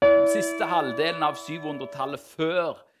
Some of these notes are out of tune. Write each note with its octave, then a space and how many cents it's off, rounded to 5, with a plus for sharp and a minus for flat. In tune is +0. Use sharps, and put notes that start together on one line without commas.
E4 +0 D5 -45